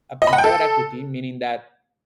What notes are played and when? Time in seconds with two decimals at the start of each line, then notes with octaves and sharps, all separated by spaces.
0.22 D#5
0.27 B5
0.33 F#5
0.38 G5
0.44 A4